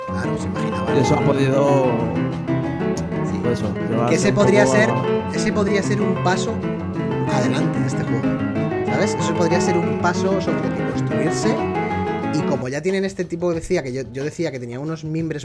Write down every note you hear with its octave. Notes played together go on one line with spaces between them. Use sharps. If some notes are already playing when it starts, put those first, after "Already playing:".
Already playing: C5
F#2
D#3 A3
F#2
D#3 A3 C5
F#2 C5
D#3 A3 A4
F#2 G#4
D#3 A3
C3
D#3 A3
C3 F#4
D#3 A3 C4
E2
C3 E3 C4
E2
C3 E3 E4
E2 C#4
D#3 F#3 A3
E2
D#3 F#3 A3
F#2
E3 G#3
F#2
E3 G#3
C3 A3
F#3 A3
C3
F#3 A3 A4
C3 A4
F#3 A3 A4
C3 C5
F#3 A3 A4
F#2
E3 A3
F#2
E3 A3
C3
F#3 A3
C3 C5
F#3 A3
F#2
E3 A3
F#2
E3 A3
C3 A4
D#3 G#3 D#4
C3 C4
D#3 G#3 C4
C3 C#4
D#3 G#3
C3 C#4
D#3 G#3 C4
G#2 C#4
D#3 A3 E4
G#2 F#4
D#3 A3 G#4
G#2 A4
E3 G#3 C5
G#2 A4
E3 G#3 F#4
G#2 G#4
F#3 A3
G#2
F#3 A3
E2 E4
D#3 G#3 C4
E2 C4
D#3 G#3 C4
C3
D#3 A3 D#4
C3 F#4
D#3 A3 E4
F#2 F#4
E3 A3 G#4
F#2 G#4
E3 A3 G#4
A2 C#4
F#3 A3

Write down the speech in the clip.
claro, se imaginaban. Y eso ha podido, Sí. pues eso, que ese podría ser. a- Ese podría ser un paso mm, adelante de este juego. ¿Sabes? Eso podría ser un paso sobre el que construirse. Y como ya tienen este tipo, decía que yo, yo decía que tenía unos mimbres